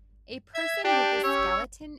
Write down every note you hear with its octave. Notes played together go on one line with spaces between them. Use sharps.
E5 G#6
D4 G4 G5 A5 G6
C#4 C#5 E6